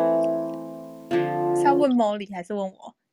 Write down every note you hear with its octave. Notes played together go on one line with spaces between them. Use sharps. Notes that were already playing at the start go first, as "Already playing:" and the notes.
Already playing: E3 A3 C4
D3 F3 C4 F4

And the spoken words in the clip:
是要问 Molly 还是问我？